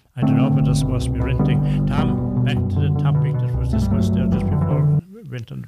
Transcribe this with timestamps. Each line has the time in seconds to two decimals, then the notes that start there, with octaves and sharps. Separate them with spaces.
0.22 D3 A3 C4
0.42 D3
0.61 G1
0.81 B2
1.00 C2
1.20 B2
1.39 D3 G3 B3
1.58 G1
1.78 G1
1.98 B2 G3 B3
2.17 E1
2.37 B2
2.56 F#2
2.76 D3
2.96 D3
3.15 B2
3.34 B2
3.54 C2
3.73 G2 A3
3.82 G3
3.91 G1 F#3 A3
4.12 G1
4.32 F#2 E3 G3
4.51 D3
4.61 E3
4.71 D3